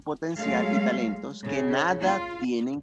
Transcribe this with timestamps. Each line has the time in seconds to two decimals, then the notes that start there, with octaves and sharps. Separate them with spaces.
0.37 F#3 G#3 A3 F5
1.45 C#3
2.01 F4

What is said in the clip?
potencial y talentos que nada tienen